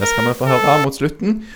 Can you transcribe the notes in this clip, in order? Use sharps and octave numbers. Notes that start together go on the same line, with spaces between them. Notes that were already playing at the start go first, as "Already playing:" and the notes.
Already playing: A#4
A4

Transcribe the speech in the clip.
Det skal vi få høre mot slutten.